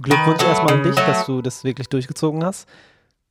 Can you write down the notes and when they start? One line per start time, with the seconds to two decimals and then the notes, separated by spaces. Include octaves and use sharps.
0.11 D#3 B4
0.39 F#3 A3
0.68 C#3
0.97 F#3 A3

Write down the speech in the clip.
Glückwunsch erstmal an dich, dass du das wirklich durchgezogen hast.